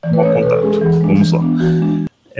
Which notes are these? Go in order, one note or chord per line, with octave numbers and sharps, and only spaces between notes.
E3 D5
B4
A3 C#4 C#5
A4
B2 B4
A4
G#3 C#4 G#4
A4
E3 G#4
G#3 D4
E3
B3 D4
E3 F#4
G#3 D4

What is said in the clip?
Mau contato. Vamos lá.